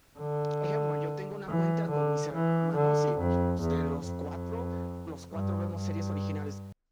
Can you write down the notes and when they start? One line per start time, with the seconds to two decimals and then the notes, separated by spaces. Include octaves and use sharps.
0.19 D3
1.48 E3
1.90 D3
2.33 E3
2.75 D3
3.19 F2
3.62 E2
4.04 F2
5.32 G2
5.75 G2